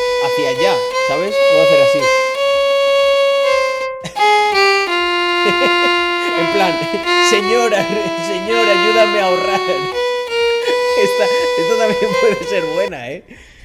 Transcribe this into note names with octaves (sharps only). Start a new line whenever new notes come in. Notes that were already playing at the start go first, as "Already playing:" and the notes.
Already playing: B4
B4
C5
C#5
C5
C#5
C5
G#4
G4
F4
E4
F4
F#4
E4
F4
F#4
B4
A#4
B4
C5
B4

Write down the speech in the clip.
hacia allá, ¿sabes? Puedo hacer así. En plan, señora, señora, ayúdame a ahorrar. Esta, también puede ser buena, ¿eh?